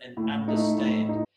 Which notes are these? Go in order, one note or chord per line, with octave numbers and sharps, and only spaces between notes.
A2
A3 D#4
A2
D#4